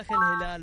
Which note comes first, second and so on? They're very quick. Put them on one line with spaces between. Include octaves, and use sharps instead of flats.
A5 E6 C#6 G6